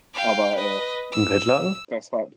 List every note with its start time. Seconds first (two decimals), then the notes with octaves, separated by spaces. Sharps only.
0.14 F5 G5
0.55 B4 D#5
1.12 E6